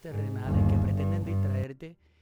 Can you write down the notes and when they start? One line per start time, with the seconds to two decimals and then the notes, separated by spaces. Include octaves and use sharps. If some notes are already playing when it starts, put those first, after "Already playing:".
0.10 G#2
0.45 G1 D#2
0.95 G2
1.25 G2